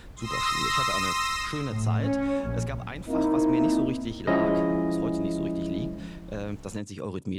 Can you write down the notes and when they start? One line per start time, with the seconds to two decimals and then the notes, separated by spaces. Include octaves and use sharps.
0.16 C6 D#6 E6 A#6
1.68 A2
2.00 C#4
2.46 A#1
3.07 A#3 C4 D#4 E4
4.27 F3 G#3 C#4 E4 D#5